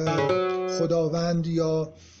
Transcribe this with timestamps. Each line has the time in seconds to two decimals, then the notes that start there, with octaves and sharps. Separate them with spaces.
0.07 E3
0.18 C#3
0.29 F#3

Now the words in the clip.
خداوند یا